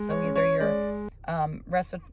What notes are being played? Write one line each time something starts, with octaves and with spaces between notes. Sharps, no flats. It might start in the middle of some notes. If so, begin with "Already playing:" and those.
Already playing: G#3
C#5
C#4
C#5
G#3 D5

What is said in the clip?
So either you're um,